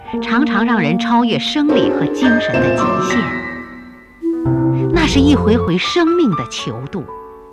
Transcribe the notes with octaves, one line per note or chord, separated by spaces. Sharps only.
A#3
C4 C#4 F#4 A4 A#4
D4 G#4
D#5 G6 A6 C7
E1 A#2 C4 E5 E7
F#3 C6 D6 E6
E2 A#6 B6
E4
C3
G4
G#1 F#3
F2 A4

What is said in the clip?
常常让人超越生理和精神的极限。那是一回回生命的求渡，